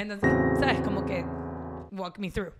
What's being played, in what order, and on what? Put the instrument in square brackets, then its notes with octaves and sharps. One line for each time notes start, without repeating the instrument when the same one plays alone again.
[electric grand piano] E2 A2 C#3 C4 F#4 A#6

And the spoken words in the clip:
Entonces, ¿sabes? Como que walk me through.